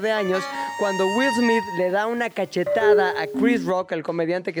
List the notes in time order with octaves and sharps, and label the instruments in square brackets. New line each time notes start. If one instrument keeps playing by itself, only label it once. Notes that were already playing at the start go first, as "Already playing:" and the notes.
[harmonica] D5
C#4
A#5
[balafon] D5
G#4
C4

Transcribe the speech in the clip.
de años, cuando Will Smith le da una cachetada a Chris Rock, el comediante que